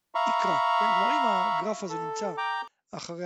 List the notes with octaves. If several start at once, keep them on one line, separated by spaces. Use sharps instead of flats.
E5 F5 A#5 B5 C#6
A4
G5 A#5 D6